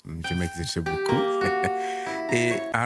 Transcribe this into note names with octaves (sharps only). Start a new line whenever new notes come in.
G5
G4
A#3
F#4
E4
A#5
C#5